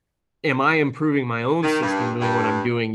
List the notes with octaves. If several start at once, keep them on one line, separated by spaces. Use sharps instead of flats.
D#3
G2
G2